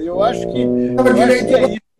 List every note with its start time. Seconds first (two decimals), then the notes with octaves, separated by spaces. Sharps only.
0.13 A#1
0.53 B2
0.89 B2
1.37 A#1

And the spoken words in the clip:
Eu acho que, eu direito, acho que é isso